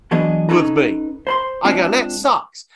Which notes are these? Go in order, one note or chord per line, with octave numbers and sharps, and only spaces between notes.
E3 F#3 B3 D4 G#4 D#5
C#4 D#4 A4 B4 A#5
C5 B5 C6
G#3 C4 D4 F4